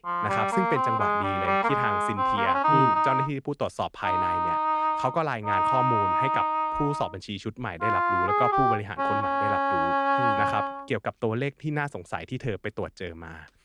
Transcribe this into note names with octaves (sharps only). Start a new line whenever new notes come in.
F3
G3
A#3
C4
G#3
G3
G3
A#3
G#3
C4
A#3
C4
C#4
D#4
D#4
D#4
D#4
F4
G#4
G4
C#4
C#4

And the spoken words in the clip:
นะครับซึ่งเป็นจังหวะดีเลยที่ทางซินเทีย ผู้อืมเจ้าหน้าที่ผู้ตรวจสอบภายในเนี่ยเขาก็รายงานข้อมูลให้กับผู้สอบบัญชีชุดใหม่ได้รับรู้ แล้วก็ผู้บริหารคนใหม่ได้รับรู้อืมนะครับเกี่ยวกับตัวเลขที่น่าสงสัยที่เธอไปตรวจเจอมา